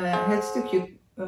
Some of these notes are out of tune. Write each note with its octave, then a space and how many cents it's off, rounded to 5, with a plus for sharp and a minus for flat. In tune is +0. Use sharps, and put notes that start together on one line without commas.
G#4 +45 C5 +25 F#5 +0